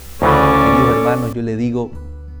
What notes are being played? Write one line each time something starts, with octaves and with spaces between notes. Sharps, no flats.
D2 C#3 E3 C#4 A4 D5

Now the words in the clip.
Queridos hermanos, yo le digo,